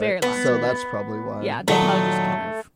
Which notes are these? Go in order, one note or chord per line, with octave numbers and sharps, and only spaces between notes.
B3
A#2 D#3 F#3 A3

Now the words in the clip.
very last So minute. that's probably why. yeah, they probably just kind of.